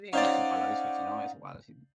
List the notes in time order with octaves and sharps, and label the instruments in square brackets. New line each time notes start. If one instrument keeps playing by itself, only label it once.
[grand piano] C#4 C5 D5 [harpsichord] D#4 F5 [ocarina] F#5